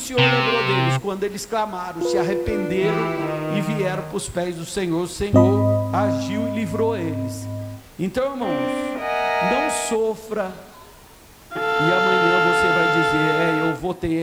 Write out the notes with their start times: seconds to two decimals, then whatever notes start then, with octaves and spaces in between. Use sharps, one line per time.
0.18 C3
2.01 F4 B4
2.46 D4
2.80 E3 E4 G4
3.18 D#3
5.33 G#2 C4 D#5 B5
8.41 C4 D4
8.99 A#4 D#5 E5 F#5 G#5 A#5
11.55 A4 F5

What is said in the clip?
Senhor lembrou deles? Quando eles clamaram, se arrependeram e vieram para os pés do Senhor, o Senhor agiu e livrou eles. Então, irmãos, não sofra e amanhã você vai dizer, é, eu votei